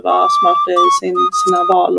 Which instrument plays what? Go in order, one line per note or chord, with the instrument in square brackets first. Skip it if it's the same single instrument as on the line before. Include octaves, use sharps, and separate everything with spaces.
[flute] C#6
D6
D6
C#6
D#6
D#6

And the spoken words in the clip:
vara smart i sin, sina val